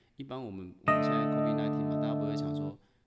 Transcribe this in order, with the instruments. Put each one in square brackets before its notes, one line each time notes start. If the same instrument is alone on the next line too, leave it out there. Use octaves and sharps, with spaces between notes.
[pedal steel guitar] D3 A3 A4 [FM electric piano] D#5